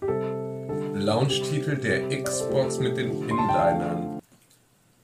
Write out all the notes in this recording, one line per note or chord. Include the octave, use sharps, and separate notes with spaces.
G4
C3 G3 A4
D3 G3 A4
C3 G3 G4
C3 G3 G4
D5
C5
A4
C3 F3 A3 G4
A4
G4
D3 F3 A3
C6
A5
G5
F5
D3 F3 A3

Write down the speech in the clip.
Launch-Titel der Xbox mit den Inlinern?